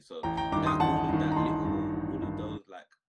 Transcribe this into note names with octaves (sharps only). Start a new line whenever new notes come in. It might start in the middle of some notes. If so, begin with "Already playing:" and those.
A1 G5 A#5
G5 A#5
G2 D#3 A#5 D6
C6 D#6
A1 F#5 A5
G2 D#3
A#5
A1 A5 C6
G2 D#3
A1
G2 D#3